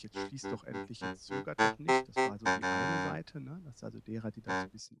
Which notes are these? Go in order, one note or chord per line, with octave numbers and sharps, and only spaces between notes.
G2
G2
G2
F#2
G2
A2
C3
C3
F#2
F#2
F#2